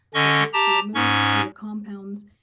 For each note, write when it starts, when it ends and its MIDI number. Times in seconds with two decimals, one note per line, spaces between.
0.14 0.43 50
0.14 0.43 61
0.14 0.43 75
0.14 0.43 85
0.53 0.79 67
0.53 0.79 81
0.53 0.79 82
0.95 1.41 44
0.95 1.41 61
0.95 1.41 85
0.95 1.41 92